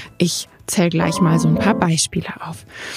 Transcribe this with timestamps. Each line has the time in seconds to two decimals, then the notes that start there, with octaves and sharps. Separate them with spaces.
1.01 C#4 A#4 D5 B5
1.13 G3 C6
1.30 A3 A#3 C4 A4
1.42 G3 A3
1.56 C5 C#5 E5
1.71 E3 C4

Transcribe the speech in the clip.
Ich zähle gleich mal so ein paar Beispiele auf.